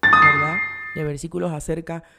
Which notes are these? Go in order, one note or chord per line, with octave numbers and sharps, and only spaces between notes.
A6
D#6
C7